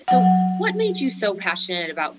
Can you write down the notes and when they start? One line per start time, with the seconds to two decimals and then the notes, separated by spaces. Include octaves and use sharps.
0.08 F#3 F#5